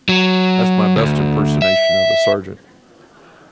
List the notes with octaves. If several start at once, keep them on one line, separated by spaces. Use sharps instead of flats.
F#3
D2
E5